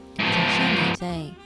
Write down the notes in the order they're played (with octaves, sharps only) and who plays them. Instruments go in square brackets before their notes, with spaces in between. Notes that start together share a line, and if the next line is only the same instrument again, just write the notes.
[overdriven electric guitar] G#2 F3